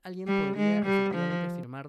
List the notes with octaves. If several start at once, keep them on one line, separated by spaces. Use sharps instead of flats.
G3
G#3
G3
F3